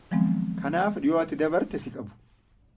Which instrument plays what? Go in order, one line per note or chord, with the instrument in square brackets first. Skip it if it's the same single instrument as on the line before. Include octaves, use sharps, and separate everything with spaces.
[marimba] D#3 F3 F#3 G#3 B3 C4